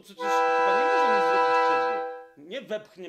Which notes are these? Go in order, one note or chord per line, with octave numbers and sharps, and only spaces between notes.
E4 B4 G5